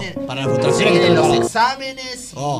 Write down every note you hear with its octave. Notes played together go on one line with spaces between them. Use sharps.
C#4
A#2 G#4 C5
F#4 A#4
A#3
F4 G#4
A#2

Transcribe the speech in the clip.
vienen- Para la se frustración hay que estar los preparado. exámenes y Oh.